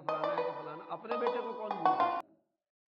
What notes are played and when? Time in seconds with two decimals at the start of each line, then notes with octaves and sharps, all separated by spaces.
0.09 D#5
0.24 D5
0.38 B4
1.11 D#5
1.27 B4
1.71 G#4
1.85 F#4
2.00 F4